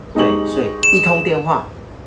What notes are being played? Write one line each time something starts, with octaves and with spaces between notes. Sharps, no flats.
G#3 D#4 G4 G#4 C#6 F#7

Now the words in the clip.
对，所以一通电话，